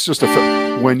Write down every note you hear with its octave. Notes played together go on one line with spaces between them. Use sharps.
A3 D4 G4 D5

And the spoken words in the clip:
is just a when